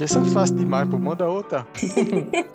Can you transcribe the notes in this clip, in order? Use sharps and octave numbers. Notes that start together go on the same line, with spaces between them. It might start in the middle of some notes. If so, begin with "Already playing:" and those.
C3 F#3 F4